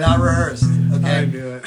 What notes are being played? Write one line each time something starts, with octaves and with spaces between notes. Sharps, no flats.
E2 A#2 B3 C4
B2 E3